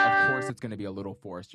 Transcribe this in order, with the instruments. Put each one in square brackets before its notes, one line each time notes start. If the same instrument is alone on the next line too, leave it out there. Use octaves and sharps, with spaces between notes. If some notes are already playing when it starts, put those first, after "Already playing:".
Already playing: [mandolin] D4 G4